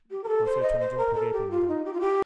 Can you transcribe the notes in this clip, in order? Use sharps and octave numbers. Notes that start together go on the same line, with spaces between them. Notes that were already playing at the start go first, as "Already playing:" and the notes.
G4
A#4
A4
C5
D#5
C5
A#4
A4
G4
F4
D#4
G4
F4
G4